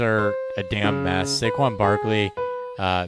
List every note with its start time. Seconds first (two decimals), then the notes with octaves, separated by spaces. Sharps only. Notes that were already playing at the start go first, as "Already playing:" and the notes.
0.18 C5
0.84 C#3
1.44 B4
1.83 G#4
2.37 B4